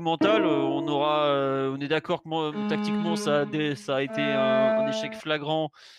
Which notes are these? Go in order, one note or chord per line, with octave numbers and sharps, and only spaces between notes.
D#4 E4 A#4
G#3
A3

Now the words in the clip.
mentale. Euh, on aura, on est d'accord que tactiquement ça a, été un, échec flagrant